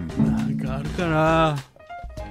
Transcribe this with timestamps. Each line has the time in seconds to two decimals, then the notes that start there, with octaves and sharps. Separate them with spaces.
0.17 D#3 A3 C#4